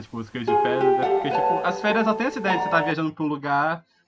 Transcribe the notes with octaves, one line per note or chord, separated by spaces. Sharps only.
F4 G#4
G4
G4 A4 F5 F#5
B4 C#5 A5
A4
D5 F#5 A#5